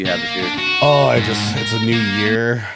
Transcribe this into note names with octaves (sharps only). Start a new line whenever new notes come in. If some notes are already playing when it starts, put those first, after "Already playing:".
A#3
D4
F#4
G#2
A#4
A#3